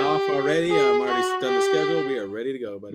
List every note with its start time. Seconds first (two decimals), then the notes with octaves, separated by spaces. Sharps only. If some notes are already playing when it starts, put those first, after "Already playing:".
Already playing: G4
0.70 G#4
1.08 F#4
1.46 G4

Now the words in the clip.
off already. I'm already done the schedule. We are ready to go, buddy.